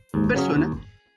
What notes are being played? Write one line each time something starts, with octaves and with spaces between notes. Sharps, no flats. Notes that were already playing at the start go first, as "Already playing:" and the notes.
D#2 G#2
C#3 F#3 C#4 G#4
D#2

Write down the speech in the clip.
persona